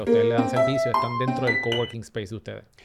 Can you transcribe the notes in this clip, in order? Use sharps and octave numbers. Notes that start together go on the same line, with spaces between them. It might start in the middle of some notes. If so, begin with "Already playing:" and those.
A#3
C4
E5
C6
C4
B6
F#7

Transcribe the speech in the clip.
ustedes le dan servicio, están dentro del coworking space de ustedes.